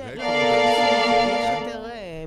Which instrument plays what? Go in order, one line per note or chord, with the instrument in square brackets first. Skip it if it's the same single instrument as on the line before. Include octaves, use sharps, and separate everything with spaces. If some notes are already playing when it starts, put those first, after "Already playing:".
[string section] B3 A4 A#4 D5 F5